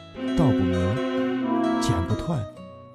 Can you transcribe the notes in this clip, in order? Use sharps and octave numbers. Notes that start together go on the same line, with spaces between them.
C4 F#4
A#3 E4